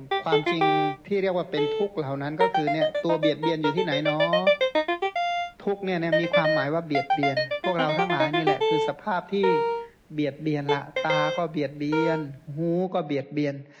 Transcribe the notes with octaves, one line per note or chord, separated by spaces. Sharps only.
G4
A4
F4
G4
A4
A#4
G5
F5
D#5
D5
D#4
D5
A#4
A#4
A4
C5
D5
D5
D#5
D5
C5
D#4
F4
G4
F5
D#5
C5
D5
D#5
F5
G5
F5
D#5
D5
F4
C4
D#4
G4
F4
D#4
F4
G4
A4
A#4
A4
C5
C5
A#4